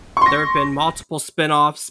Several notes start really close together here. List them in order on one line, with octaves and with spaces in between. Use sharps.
C#6 C6 A#6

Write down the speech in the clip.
There have been multiple spin offs.